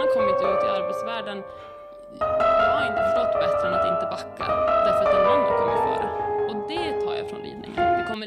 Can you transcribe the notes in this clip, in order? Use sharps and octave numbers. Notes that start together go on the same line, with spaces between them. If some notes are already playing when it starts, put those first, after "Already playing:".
Already playing: C5 C6
C#5 C#6
D5 D6
D#5 D#6
E5 E6
F5 F6
F5 F6
E5 E6
D#5 D#6
D5 D6
E6
F6
E5 E6
D6
D#5 D#6
E5 E6
D#5 D#6
D5 D6
B4 B5
A#4 A#5
G#5
A4 A5
G#4 G#5
G#4 G#5
G#4 G#5
G#4 G#5
F4 F5